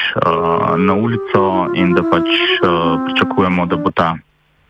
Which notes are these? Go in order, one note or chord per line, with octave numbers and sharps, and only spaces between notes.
G#4
G#4
G#4
G4
F#4
E4
F4
E4
F4
E4
F4
F#4
F4
C4
C4
C#4
D4